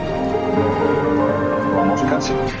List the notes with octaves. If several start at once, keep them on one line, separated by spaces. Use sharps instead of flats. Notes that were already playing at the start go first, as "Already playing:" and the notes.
Already playing: F2 D#3 F4 D5 D#5
G4
F2
G#4
G2 G#4
A#4
D3
D5
C5
G2 D5
C5
D3
F5
C3 G4
G4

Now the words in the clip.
com a, com a mosques.